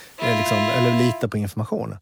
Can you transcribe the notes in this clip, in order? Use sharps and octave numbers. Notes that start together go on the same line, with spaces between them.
E4 F4